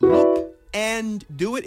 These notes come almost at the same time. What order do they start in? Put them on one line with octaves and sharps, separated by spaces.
F#4 B4 E4 D5